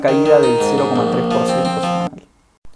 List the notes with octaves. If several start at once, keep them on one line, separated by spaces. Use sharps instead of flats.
D#3
D#3
D#4
G#2
G#2
A#1
A#1
F3
C4
C4
F3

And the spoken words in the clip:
caída del 0,3% semanal.